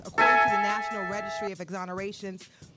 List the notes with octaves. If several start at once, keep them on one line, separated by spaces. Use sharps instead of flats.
A4 E5 G#5